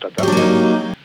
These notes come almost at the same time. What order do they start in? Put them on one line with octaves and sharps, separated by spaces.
F#3 G4 D4 A#3 D#4